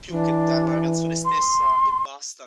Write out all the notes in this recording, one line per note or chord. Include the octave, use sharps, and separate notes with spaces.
E3 D4
C6